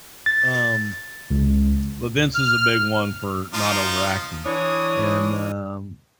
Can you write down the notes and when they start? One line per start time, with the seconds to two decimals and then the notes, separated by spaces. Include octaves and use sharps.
0.26 A6
1.31 C#2
2.35 F6
3.54 F3 D#4 F4
4.46 E3 D4 C#5 D#6